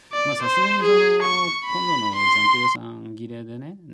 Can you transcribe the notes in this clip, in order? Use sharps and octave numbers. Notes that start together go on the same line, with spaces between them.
D5
C5
G#4
C#6
B5
C6